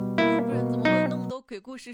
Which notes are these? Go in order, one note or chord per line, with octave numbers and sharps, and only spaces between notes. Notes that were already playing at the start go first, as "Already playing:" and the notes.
Already playing: B2 G3
A#3 E4
B2
F#3 D#4